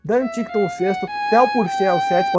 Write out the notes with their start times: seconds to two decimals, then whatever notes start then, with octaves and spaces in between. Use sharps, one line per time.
0.22 E5
0.52 F5
0.81 F#5
1.11 G#5
1.71 G5